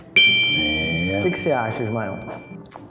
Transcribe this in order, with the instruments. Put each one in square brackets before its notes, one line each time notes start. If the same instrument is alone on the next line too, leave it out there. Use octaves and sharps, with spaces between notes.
[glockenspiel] D7 G7